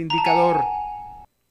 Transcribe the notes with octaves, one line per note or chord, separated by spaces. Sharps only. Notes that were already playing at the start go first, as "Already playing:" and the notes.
A#5
A5
F#5 G#5